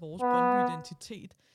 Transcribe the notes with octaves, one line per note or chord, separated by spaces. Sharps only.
B3